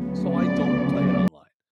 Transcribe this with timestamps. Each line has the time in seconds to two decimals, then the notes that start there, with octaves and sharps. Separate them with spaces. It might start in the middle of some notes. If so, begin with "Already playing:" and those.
Already playing: D2 C#3 F#3 B3
0.30 D5
0.90 D5